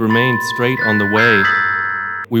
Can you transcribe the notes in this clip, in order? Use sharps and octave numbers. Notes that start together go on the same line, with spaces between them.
B5 C6 A6
F#6 A6 B6
A#5 E6 F6 G6 G#6 C7
D#6 E6 A6 B6 F#7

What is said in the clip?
remained straight on the way, we